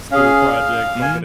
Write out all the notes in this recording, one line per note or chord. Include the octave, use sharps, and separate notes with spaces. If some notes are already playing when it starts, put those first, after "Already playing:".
C#4 G#4 F5
G#5